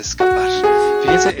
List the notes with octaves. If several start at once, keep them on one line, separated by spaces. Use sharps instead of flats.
F#4
G#4
F#4